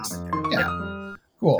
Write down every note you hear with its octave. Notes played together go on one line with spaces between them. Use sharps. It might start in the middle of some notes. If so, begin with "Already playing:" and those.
F2
D#3 C6
C#6
F2 F6
D#6
G3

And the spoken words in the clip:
comment there. Yeah. Cool.